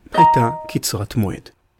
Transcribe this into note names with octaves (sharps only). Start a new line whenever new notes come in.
D#5 A#5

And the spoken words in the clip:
הייתה קצרת מועד.